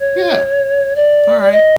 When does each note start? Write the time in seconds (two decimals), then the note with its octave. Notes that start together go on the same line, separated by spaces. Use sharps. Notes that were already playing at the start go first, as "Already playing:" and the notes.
Already playing: C#5
0.96 D5
1.41 D5
1.52 D#5